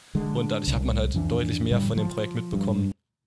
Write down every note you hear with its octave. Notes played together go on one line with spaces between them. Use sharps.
D3 G#3
C2
F2 E3 D4
A2 D3 G3
F3
G2